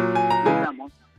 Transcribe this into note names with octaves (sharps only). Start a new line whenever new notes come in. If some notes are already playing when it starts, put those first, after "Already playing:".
Already playing: A#2 F#3
G#5
A#5
C#3 E3 G#3 G#5